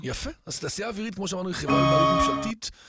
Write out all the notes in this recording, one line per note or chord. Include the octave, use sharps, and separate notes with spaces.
C#2 D#5 C#6 D#7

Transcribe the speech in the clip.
יפה. אז התעשייה האווירית, כמו שאמרנו, היא חברה בבעלות ממשלתית,